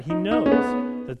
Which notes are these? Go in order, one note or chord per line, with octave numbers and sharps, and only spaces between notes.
D#4
D#4
C#4
B3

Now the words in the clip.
he knows that